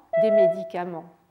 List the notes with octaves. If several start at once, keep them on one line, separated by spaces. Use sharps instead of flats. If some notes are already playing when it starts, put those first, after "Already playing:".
E5